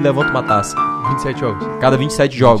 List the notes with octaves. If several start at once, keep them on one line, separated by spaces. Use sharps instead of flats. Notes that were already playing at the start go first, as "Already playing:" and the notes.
Already playing: E3
D2 F6
D2 E6
D2 D6
D2 C6
D3
A3
A3